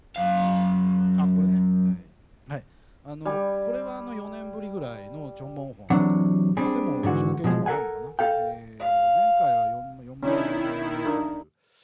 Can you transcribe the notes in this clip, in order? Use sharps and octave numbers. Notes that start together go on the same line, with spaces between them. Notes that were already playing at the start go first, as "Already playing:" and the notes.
F#2 F5
G3 G#5
C3 E3 F#3 D4 F#5
G3 C4 D4 G#4
G#2 D3 E3 F#4
B2 F3 G#3
A4 A#4 F5 F#5 G#5
A4 F5 G5
F5
D#3 C#4 D4 E4
D4 D#4 A#4